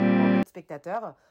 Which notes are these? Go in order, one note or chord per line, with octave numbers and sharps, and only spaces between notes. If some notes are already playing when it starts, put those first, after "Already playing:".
Already playing: A#2 G3 C4